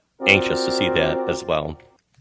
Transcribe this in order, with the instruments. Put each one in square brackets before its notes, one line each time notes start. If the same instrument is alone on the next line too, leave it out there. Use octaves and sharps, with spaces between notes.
[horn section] C4 F4 F#4 A#4 D5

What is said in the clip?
anxious to see that as well.